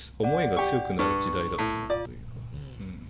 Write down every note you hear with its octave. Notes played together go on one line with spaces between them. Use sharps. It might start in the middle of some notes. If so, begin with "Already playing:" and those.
D5 F#5
G4 C#6
G2 C#6
A2
F4 D5